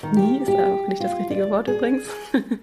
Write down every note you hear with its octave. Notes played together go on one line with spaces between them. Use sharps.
D#3
G4
G4
F4
D5
G#4